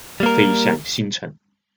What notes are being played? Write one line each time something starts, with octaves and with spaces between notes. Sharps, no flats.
G3 A#3 A#4